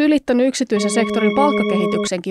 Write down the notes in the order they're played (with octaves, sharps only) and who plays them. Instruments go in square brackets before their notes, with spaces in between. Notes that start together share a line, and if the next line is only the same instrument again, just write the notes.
[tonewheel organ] G#3 C#6